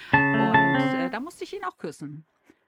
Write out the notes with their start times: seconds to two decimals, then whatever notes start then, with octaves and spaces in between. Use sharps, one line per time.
0.13 C#3 A5
0.34 A3
0.54 C#3 A5
0.75 C4